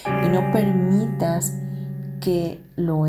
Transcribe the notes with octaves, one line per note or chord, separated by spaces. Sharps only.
C#3 F#3 G3 G4 D5 G#5